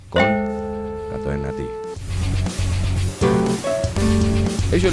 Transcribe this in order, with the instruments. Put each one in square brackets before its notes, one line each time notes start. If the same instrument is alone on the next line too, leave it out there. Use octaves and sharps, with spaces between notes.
[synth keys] D2 G#3 [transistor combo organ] A4 [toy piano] C5 E5 G5
[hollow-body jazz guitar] C3 F#3 A3 F#4 G4 B4
C#5 E5
G3 A3